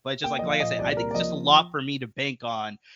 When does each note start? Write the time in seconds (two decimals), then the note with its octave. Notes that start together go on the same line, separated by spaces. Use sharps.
0.23 A#3 G5
0.39 F3 D#5
0.49 F5
0.60 A#2 D#5
0.79 C2 D5
0.97 A#3 A#4
1.11 D5
1.15 F3 D#5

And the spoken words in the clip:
But just like like I said, I think it's just a lot for me to bank on